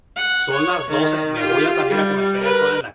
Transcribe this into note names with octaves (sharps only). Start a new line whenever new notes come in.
F#5
C#5
D#3
F4 G4
G3
A#4 B4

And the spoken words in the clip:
son las 12, me voy a salir a que me pegue el sol en la